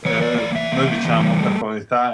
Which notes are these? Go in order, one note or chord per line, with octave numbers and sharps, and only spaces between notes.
E3 C#5
A#3 D5
E3 D5
E3 E5
A#3
A#3
E3
G3
A3